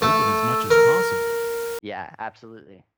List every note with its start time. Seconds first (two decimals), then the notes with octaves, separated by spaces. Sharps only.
0.02 A3
0.70 A#4